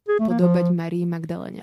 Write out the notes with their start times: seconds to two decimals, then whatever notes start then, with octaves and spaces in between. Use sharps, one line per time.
0.09 G#4
0.19 A3
0.30 A#3
0.40 F3